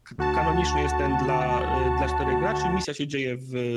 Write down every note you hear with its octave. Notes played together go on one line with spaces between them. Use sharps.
D2 F#4 A5